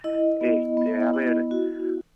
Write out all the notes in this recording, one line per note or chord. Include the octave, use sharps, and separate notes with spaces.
E4 D#5
B3
B3
E4
F#4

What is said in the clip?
Este, a ver,